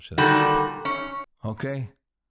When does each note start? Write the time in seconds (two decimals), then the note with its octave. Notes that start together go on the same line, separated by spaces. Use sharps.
0.18 A#2 D3 D#3 G3 F#4
0.85 C#4